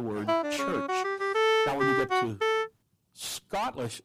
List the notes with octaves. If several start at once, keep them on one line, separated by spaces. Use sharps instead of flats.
E4
D4
C#4
C#4
F#4
G4
G4
A4
G4
F#4
A4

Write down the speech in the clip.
word church. Now when you get to Scottish,